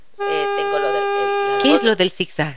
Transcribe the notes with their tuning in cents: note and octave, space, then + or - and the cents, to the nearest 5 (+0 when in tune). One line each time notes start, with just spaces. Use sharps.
G4 +45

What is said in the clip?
eh, tengo lo del... el- la- la ¿Qué es lo del zigzag?